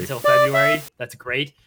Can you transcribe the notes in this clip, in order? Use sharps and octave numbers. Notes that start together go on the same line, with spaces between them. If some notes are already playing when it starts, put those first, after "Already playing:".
D5
E5